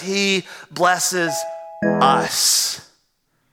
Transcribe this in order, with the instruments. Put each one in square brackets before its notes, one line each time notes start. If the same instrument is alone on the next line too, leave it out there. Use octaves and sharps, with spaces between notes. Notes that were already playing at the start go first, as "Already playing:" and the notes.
[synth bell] E5 G#5
[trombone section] E2 E3 [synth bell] G#3 D#5 G#6